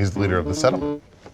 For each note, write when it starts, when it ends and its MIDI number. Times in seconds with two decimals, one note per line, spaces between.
0.16 0.29 43
0.33 0.40 39
0.45 0.54 50
0.56 0.66 51
0.69 0.79 42
0.81 0.93 50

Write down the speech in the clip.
He's the leader of the settlement.